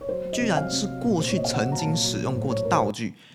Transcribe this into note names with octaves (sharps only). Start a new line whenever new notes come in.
C#5
F#3 C5
F#3
D#5
C3
F#3 F5
C3
F#3
A#2
A#2 C5
C#5
A#2 D#5
F5
F#3 F#5
F#3 A#5
A5
A#2
F#3
F#3
C5
A2
F#3 C#5
F#3 A#4
C5